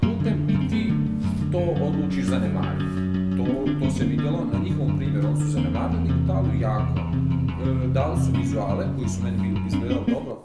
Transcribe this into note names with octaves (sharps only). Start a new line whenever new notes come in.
F#2 G#3 A#3
D3
G#3 A#3
F#2
G3 A3
F#2
C4
F#2 A3 B3
D3
D3
F#2
D3
D3
F#2
F#2
F#2
F#2
D3
F#2
F#2
F#2
F#2
F#2
D3 B3 C#4
D3 C4 D4
F#2 B3 C#4
B3
D3 A#3 C4
D3
D3
F#2
D3
F#2
D3
D3
D3
E2 A#3 C4
E2
E2
C3
E2
C3
C3
E2
E2
C3
E2
E2
C3
E2
E2
C3
F#2 B3 C#4
C#3
F#2
C#3
F#2
F#2
F#2
F#2
F#2 C4 D4
F#2 B3 C#4
A#3 C4